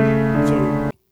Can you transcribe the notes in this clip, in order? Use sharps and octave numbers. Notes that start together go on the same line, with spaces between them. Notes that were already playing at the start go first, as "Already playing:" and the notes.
Already playing: C#3 A3
D3